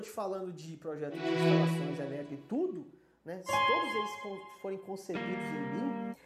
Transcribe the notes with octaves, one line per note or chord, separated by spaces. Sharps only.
E3 E4 F#4 B4
C#5 G#5 C6
G3 A#3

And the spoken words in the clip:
te falando de projeto de instalações elétricas e tudo, né? Se todos eles forem concebidos em BIM,